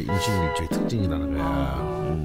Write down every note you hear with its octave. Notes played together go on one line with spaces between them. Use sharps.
G#4 B4 F5 B5
F3 G3 A3 B3 D4 D#4
C#4
F#4 D5